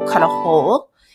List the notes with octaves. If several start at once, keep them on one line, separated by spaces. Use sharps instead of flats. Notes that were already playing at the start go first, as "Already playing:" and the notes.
Already playing: D3 G3 B3 G4 A4 D5
A5
B5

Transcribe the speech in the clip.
cut a hole